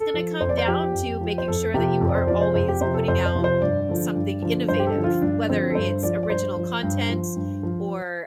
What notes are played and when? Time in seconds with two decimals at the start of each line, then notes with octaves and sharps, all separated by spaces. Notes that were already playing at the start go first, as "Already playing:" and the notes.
Already playing: A4
0.14 F3
0.41 F2 C5
0.49 D5
0.58 C5
0.67 F3 G4
0.94 F2
1.21 F3
1.38 C5
1.48 F2 A4
1.74 C3 F3 G4
2.01 F2
2.09 D5
2.15 C5
2.27 C3 F3 D5
2.41 C5
2.54 F2 C5
2.68 G4
2.81 C3 F3 C5
2.94 A4
3.08 F2 C5
3.26 C5
3.35 C3 F3
3.44 C5
3.62 G2 D5
3.89 D3 F3
4.15 G2
4.42 D3 F3
4.68 G2 C5
4.80 G4
4.87 A4
4.96 D3 F3
5.04 F4
5.22 G2 D4
5.49 D3 F3 C4
5.70 A4
5.75 G2 C5
6.03 F3 D5
6.23 D5
6.30 G2 C5
6.56 F3
6.83 G2
7.09 F3
7.36 G2
7.63 F3